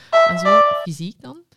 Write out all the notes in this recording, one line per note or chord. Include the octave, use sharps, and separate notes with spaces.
E5
D5